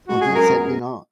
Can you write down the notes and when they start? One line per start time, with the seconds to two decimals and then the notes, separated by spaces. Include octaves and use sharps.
0.08 G#3 F#4
0.21 G#4
0.28 F#2
0.35 A#4
0.49 B3